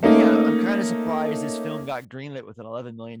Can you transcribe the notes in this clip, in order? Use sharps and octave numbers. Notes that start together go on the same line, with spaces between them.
A3 A#3 C#4 D#4